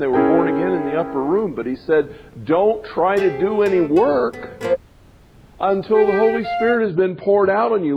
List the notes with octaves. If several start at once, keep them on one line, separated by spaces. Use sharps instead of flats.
C#4 E4 G#4 A#4 G5
G4 G#4 E5
A3
F#4
B3
F3 A#3 B3
G4
F5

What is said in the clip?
They were born again in the upper room. But he said, Don't try to do any work until the Holy Spirit has been poured out on you.